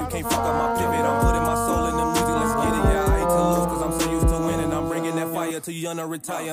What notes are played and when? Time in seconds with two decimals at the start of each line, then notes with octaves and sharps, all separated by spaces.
0.24 A#3
1.93 A#3
2.35 A3
2.49 A#3
2.62 A3
2.77 G3
3.19 F3
3.62 E3
5.31 E3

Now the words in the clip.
You can't fuck up my pivot. I'm putting my soul in the music. Let's get it. Yeah, I hate to lose cause I'm so used to winning. I'm bringing that fire to you to retire.